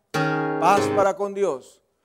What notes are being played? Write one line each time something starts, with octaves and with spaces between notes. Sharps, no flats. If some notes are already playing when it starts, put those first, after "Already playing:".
D#3 C#4 G#4 D#5
G#2 C3 G3